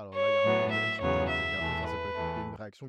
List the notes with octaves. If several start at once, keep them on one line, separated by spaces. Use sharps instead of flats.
C#5
A2 F#3 B3
E5
E2 C#3 F#3 B3 C#5
E5
E2 E3 A3
B4
E2 E3 A3